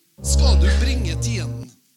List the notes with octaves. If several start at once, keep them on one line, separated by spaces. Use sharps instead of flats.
C#2
A#2